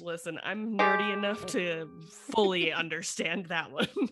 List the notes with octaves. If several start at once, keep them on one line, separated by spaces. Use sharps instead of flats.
G#3 G4